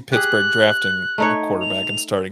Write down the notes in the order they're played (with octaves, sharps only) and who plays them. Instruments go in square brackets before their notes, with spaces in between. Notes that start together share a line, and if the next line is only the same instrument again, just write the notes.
[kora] G4 G#4 [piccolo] F#6
[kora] A3 D#4 C#5
[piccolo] F7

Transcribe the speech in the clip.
Pittsburgh drafting a quarterback and starting